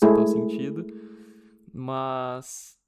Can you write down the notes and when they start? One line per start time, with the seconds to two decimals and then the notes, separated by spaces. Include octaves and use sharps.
0.02 G#3 A3 E4 G#4